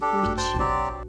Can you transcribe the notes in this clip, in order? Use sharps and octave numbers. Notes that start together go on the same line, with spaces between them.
D4 G4 A4
C5 G5 A5
F#3 C4 G4 D5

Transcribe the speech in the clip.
por ti